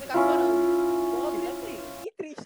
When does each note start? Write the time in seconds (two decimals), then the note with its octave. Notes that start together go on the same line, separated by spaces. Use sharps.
0.14 C#4 E4 F4